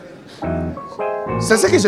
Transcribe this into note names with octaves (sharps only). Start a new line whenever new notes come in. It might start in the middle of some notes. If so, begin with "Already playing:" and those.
E2 F#3 D#4 E5 G5
C#5
G#4 C5 D#5 E5 G5 G#5
A1 A#2 F#4 C5
G4 G#4 A#4 C#5
G#2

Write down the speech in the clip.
C'est ce que je